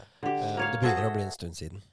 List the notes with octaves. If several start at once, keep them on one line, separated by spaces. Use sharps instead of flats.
D3 G4
A#3 C#5 F5
F#4 G#4 A4 C5
D#5 E5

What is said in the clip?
Um, Det begynner å bli en stund siden.